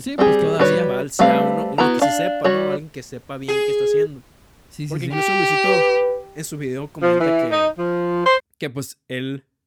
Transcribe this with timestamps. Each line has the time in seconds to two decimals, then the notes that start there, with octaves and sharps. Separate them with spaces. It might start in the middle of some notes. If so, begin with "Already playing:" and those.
0.18 G3 C4 G4 G#4
0.59 G3 F#4 B4 C#5
1.19 G3 A3 C4 B4 F5
1.78 B3 E4 F#4 A#5
2.02 D4 F5
2.44 G3 F#4 C#5
3.48 G#4
5.13 G4
5.66 B4
7.01 F3
7.18 E3
7.50 D#4
7.76 F3
8.25 C5